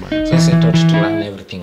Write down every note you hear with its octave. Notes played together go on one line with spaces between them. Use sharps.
D#4
E3
E3
E3
E4